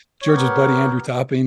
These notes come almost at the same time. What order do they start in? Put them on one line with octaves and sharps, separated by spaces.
C#5 G4 B3 A#4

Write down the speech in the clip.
George's buddy Andrew Topping.